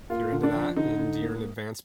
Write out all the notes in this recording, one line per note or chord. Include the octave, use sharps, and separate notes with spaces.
A#3 F4
D3
D4
F3
D3 D#4
D3
A#3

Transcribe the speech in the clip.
if you're into that and you're an advanced